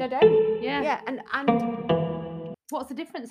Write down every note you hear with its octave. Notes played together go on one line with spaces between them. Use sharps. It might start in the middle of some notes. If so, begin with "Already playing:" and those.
A4
A#3
E3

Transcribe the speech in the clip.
and I don't. yeah. Yeah, and and What's the difference?